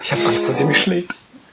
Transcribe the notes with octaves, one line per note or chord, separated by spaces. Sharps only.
G#3 F4
A2 D3 F#3 G3 B3 D4